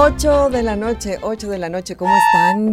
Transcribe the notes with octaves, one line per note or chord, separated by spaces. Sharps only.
A5 A#5